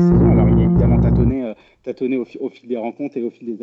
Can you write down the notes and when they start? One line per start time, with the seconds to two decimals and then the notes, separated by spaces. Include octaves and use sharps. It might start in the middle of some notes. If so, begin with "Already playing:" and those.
Already playing: F3
0.12 C2 A#2
0.76 C2 A#2